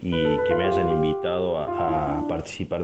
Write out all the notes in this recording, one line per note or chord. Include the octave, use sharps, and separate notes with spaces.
B4
A4
B4
F4
G4
F4
G4
F4
E4
D4